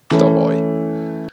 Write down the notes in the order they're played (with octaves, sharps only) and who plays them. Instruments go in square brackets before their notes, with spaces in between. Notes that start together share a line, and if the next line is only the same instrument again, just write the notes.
[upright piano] E3 [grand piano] A3 C#4 E4